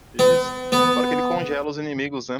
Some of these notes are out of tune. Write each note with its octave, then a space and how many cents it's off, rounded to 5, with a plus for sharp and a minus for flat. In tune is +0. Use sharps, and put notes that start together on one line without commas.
B3 +45
B3 +10